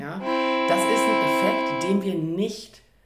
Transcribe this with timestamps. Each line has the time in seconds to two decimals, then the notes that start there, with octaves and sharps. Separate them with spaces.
0.22 C4 E4